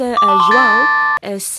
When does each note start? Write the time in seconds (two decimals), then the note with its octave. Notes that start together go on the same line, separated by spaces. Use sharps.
0.17 D6
0.28 A5
0.40 C6
0.51 A6